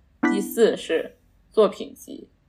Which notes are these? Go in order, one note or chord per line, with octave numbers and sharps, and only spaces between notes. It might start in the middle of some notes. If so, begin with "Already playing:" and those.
B3 D4 E4 D6 F#6 B6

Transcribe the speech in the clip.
第四是作品集，